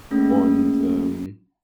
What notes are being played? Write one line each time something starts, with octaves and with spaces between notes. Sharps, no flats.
A3 A#3 C#4 G#4